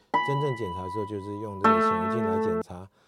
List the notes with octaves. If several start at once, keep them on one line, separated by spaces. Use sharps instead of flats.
B5
A3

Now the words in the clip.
真正检查的时候，就是用这个显微镜来检查。